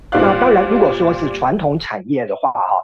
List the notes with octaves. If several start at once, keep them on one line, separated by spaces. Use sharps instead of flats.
A#2 G3 C5 D5 F5 F#6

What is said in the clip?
那当然，如果说是传统产业的话哈，